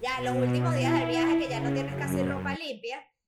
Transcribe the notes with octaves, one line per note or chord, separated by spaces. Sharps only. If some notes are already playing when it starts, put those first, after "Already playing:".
B2
E4
C#3
F#2